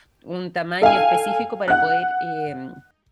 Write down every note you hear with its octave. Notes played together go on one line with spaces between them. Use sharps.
A4 F5 G5 G#5
F#5 F#6